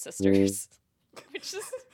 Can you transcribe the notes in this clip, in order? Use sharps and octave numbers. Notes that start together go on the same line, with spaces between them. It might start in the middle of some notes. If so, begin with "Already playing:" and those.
G2